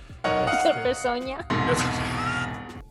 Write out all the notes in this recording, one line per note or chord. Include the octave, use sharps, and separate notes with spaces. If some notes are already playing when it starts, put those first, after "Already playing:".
B1 D#4 A#4 C#5 F#5
F5 F#5 D#6
E1 C2 G#2 B2 C6